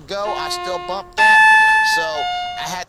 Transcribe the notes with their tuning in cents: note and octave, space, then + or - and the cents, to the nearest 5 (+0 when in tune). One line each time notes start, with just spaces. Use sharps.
F4 +30
A5 -15
F5 +40